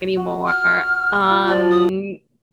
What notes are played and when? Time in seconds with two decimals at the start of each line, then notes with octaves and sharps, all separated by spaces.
0.17 F#4
0.47 F6
0.77 F#5
1.25 F4 F5
1.47 F3 G3 D5 A5
1.70 D#6